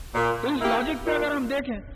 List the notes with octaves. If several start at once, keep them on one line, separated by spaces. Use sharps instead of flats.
A#2
A#3 E4 G4
A#2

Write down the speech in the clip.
تو اس لاجک پہ اگر ہم دیکھیں،